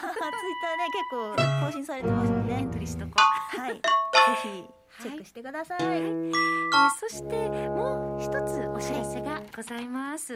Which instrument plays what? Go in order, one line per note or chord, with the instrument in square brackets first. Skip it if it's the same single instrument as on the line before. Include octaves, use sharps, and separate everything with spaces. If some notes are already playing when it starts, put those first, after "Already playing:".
[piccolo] B5
[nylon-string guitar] C#3 [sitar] E5
[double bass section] A1 G#2 B2 F#3 A#3
E2
[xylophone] A5 C6 C#6 D#6 F#6
E5 C#6
C5 E5 A5 C#6 E6 A6
[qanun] E3
[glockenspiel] D6 B6
A5 C#6 F6
[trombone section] C#2 G#3